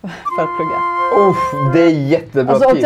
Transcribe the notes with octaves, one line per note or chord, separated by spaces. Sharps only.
D6
F4 C6
F4
C5
C5
F4